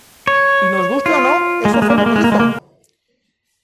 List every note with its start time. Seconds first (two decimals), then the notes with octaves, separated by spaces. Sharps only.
0.27 C#5
1.06 F4
1.65 G#3
1.74 A#3
1.82 G#3
1.90 A#3
1.98 G#3
2.06 A#3
2.16 G#3
2.24 A#3
2.32 G#3
2.40 A#3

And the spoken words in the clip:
Y nos guste o no, eso fue lo que hizo.